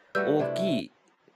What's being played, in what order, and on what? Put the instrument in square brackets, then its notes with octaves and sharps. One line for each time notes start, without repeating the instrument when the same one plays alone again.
[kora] G3 A3 F#4 [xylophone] B4 E6 G6
[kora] C3 D4 E4 [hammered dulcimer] E5